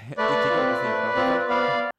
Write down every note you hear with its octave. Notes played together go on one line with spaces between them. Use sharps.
A3 B4 D5
C4 F4
A3
C4 F4
B3 D5 F5